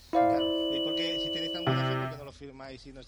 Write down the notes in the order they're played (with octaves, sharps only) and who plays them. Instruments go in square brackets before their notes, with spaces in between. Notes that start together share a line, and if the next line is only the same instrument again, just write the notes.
[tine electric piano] E4 C5 D5 [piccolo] F5
[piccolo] F#7
[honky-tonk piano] C3